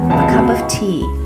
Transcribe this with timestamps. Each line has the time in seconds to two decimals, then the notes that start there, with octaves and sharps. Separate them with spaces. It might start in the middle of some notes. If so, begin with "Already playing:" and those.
Already playing: E2
0.10 C#2 A5
0.28 B2